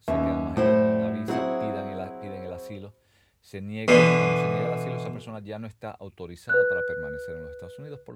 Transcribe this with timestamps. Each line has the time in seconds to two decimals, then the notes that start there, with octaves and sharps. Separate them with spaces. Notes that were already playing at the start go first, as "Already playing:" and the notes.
0.08 D#2 B3 C#4 E5
0.57 A2 G3 C5 F#5
1.28 F#3 C4 E4 G#4 F#5
3.88 B2 D3 E3
6.49 B4 F#6